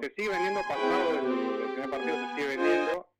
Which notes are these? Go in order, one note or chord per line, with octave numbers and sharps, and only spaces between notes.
G#5 C6
C4 E4 G#4 B4 C#5 G5
C4 G4 G#4
G4
B3 G#5
F4 C5 D#5 G#5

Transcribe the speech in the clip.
Se sigue vendiendo pasado el, el primer partido, se sigue vendiendo.